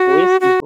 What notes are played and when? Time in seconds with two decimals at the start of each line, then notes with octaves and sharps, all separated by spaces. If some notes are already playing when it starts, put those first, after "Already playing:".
Already playing: F#4
0.41 F#4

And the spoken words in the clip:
kuis, habis itu